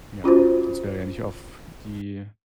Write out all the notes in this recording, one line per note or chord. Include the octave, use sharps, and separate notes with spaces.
C#4 F4 F#4 C5